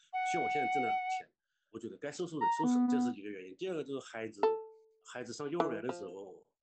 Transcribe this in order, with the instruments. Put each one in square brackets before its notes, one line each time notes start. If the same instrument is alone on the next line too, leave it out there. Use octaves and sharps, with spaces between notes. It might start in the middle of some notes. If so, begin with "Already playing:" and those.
[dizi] F#5
[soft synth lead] A#5
B3
B3
[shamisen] A4
E3
F3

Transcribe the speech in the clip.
希望我现在挣了钱，我觉得该收手的收手，这是一个原因。第二个就是孩子，孩子上幼儿园的时候，